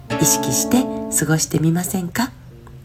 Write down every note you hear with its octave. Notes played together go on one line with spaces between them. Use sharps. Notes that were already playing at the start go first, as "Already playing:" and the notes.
A3 C#4 D4 A4